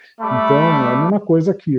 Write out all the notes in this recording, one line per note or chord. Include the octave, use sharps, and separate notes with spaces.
G3 A3 E5 B5 D6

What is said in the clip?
Então, é a mesma coisa aqui.